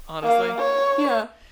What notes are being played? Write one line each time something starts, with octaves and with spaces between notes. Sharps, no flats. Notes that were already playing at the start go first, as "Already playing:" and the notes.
A#3 F5
C#5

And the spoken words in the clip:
Honestly. Yeah.